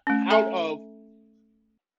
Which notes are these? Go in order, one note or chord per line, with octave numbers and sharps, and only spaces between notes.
A3 C#4
A4 E5 G#5 A#5